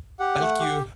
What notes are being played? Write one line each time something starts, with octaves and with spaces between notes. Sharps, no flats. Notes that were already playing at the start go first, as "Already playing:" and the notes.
G4 F#5
A3
G4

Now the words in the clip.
Belgíu,